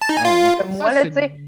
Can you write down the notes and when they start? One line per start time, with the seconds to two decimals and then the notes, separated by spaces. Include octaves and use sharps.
0.02 A5
0.09 D#4
0.17 G#5
0.25 F4